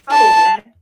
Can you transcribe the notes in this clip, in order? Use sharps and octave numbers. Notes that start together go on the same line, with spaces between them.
A5